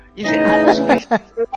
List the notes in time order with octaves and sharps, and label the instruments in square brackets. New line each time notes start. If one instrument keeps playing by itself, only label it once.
[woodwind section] E2 C#3 E3 A3 D#4 D#5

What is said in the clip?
Y dice, ah, no suficiente.